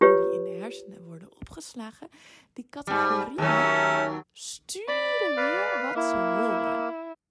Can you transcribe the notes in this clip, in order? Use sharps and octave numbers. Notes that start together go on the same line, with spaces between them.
F4 G4 B4 C#5
G#2 G3
D#2 F#3 A3 C#4
D5 B5
B4 F5
A#3 E4